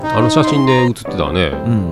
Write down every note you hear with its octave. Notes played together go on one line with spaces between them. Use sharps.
D#4
D#4
C6
A#5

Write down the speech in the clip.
あの写真で写ってたね、うん。